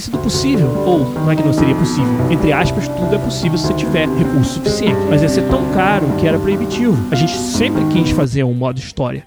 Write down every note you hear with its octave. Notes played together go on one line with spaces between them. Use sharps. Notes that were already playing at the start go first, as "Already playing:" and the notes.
D2
D2
D3
G3
B3
D#3
D#4
F2
B2
B3
B1
G3
C2
D4
C2
C2
D#3
D2
B3
C3
C4
C4
G#3
G2
D4
C3
D2
D4
D#3
G2
G2
G2
B2
B2
F4
B2
G#2
D#3
B3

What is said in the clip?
sido possível. Ou, não é que não seria possível. Entre aspas, tudo é possível se você tiver recurso suficiente. Mas ia ser tão caro que era proibitivo. A gente sempre quis fazer um modo história.